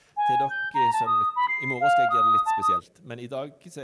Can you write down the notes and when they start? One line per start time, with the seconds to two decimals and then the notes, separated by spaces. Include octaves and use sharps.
0.17 G#5
0.50 G6
0.74 A#5
0.93 A5
1.06 D#6
1.36 B5
1.48 C7
1.80 F5
2.10 D#6
2.46 A5
2.62 D#6